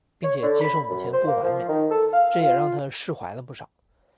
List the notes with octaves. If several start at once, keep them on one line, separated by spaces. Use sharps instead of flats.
C#5
D3
B5
F#2
C5
A#3
F3
D#3
A4
F5
F4